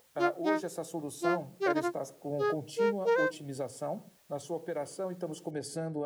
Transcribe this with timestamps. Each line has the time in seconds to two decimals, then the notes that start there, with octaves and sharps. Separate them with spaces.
0.19 F4
0.44 D#4
1.22 F4
1.60 G4
1.67 F4
1.74 D#4
1.82 F4
2.38 G#4
2.77 A#4
3.05 A#4
3.16 C5